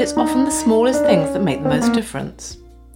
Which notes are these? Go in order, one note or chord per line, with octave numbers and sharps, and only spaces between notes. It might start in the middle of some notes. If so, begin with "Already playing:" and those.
Already playing: D4
D#4
D4
D4
C#4
C4
B3
A#3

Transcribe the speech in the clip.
it's often the smallest things that make the most difference.